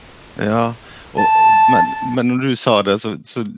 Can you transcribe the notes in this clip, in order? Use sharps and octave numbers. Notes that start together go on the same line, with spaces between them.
A5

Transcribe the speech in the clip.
Ja, og, men, men, når du sa det, så, så